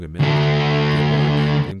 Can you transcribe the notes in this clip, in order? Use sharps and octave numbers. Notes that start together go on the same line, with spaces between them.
D2 A3